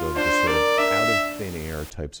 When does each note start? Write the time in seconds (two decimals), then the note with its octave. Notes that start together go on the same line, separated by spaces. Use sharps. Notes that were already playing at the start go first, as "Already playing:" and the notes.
Already playing: F4
0.16 D4 C5
0.47 A#4 D5
0.78 D4 E5